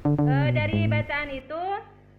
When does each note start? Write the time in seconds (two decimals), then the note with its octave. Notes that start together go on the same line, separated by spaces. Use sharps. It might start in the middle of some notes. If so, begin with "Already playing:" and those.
0.05 D3
0.19 D3
0.32 C#3
0.45 B2
0.59 G#2
0.73 G#2
0.86 A2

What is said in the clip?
e, dari bacaan itu